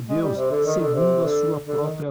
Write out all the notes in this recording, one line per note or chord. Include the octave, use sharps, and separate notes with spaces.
G#3
G3
C3
D3
D#3
D3
C3
D3
D3
D#3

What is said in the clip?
Deus segundo a sua própria